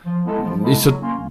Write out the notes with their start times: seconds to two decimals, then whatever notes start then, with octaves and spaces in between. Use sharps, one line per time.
0.05 F3
0.25 G#3 B3 E4 A4
0.43 F3
0.63 G#3 B3 E4 A4
0.81 F#3
1.01 A#3 C#4 F4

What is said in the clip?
Ich so,